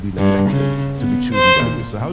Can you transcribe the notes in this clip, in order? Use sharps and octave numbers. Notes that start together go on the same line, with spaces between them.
G2
C#3
B3
C5
A#2